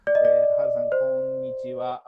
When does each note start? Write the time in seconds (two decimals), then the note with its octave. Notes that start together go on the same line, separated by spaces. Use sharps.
0.07 D5
0.15 D#5
0.25 D5
0.92 C5